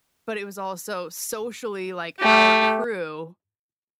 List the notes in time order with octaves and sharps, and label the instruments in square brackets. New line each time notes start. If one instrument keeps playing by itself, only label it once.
[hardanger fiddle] A3 G4